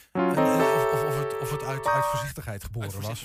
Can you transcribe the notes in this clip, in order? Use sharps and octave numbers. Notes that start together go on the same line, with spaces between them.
F#3 C#4 F4
C4 D#4 A4 C#5 D#5 A#5
G4 A4 C#5 E5 A#5 C#6
D5 A#5 C#6 D#6 G6